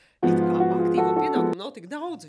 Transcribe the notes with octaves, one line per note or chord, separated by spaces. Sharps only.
G#2 F3 B3 F#4
F4
F#4
F4 G#4
F#4 A4
F#4 A4
F3 G#3 B3